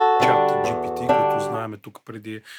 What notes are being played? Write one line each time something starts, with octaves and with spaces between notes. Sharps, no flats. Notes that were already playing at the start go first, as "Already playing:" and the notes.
Already playing: F#4 A4
D3 G3 D4
E2
D3 G3 D4